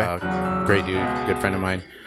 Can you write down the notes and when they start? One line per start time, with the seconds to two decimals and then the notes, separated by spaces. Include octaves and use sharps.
0.21 E2 C#3 F#3 F#6
0.45 E6
0.69 D#6
0.94 C#2 B2 G#3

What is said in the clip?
Uh, great dude, good friend of mine.